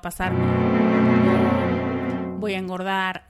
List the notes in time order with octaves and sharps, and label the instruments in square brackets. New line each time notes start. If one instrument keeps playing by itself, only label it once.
[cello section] F#2 B2 A3 C4